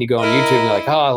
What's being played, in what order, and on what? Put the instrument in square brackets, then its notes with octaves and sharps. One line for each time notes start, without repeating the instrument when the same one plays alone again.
[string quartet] E4 D#5 [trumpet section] A#4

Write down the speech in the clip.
you go on YouTube and they're like, oh,